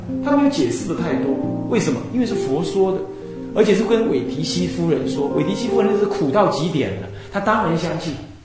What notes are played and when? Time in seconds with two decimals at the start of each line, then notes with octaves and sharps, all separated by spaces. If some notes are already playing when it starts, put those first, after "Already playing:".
Already playing: A#2 F3 G#3
0.09 C4
0.98 A#3
1.13 C4
1.28 D4
1.43 A#2 F3 G#3 D#4
2.27 G4
2.33 F4
2.55 D#4
3.21 A#2 F3 A#3 A#4
3.36 C4
3.52 A#3
3.79 A#3
3.89 C4
4.12 A#3
4.26 C4
4.41 A#3
4.56 C4
5.01 D3 G3 A#3 C4
5.16 A#4
5.31 C5
5.45 A#4
5.68 G4
5.90 G#4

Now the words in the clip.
他没有解释的太多。为什么？因为是佛说的，而且是跟韦提希夫人说。韦提希夫人那是苦到极点了，他当然相信，